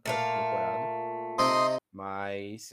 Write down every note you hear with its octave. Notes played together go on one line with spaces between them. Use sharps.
A#2 A3 F5
C3 C4 D#4 C6 D#6